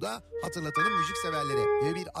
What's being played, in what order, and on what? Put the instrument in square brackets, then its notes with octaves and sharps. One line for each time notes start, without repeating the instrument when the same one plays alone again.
[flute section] A#4
[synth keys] D6 G#6
[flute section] G#4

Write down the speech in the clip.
da hatırlatalım müzik severlere. Ve bir